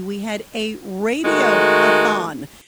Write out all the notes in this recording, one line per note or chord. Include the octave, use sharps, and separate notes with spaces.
D#3 G#3 A3 F#4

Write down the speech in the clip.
we had a radio-a-thon